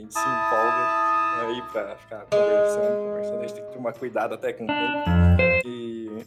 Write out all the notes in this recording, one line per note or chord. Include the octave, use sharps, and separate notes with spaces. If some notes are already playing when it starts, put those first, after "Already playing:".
E4 A5 D#6
G#3
D4
F2
C5